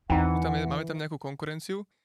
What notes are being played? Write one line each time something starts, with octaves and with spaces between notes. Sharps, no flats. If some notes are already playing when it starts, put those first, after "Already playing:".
E2 E3 C4 D#4 F#5